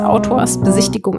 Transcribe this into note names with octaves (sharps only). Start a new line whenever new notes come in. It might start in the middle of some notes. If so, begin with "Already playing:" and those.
Already playing: G#3
C2
B2 F#3
C2 G3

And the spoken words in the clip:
Autors Besichtigung